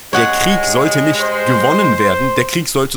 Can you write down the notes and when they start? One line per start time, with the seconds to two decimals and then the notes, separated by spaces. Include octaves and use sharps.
0.13 G2 G#3 C#5 F#5
1.19 C5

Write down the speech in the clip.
Der Krieg sollte nicht gewonnen werden, der Krieg sollte